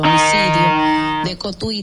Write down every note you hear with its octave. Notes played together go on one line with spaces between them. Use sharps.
D#3 D#4